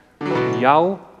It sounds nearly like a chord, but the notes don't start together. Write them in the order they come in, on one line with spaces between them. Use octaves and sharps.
D3 F#3 E3 B2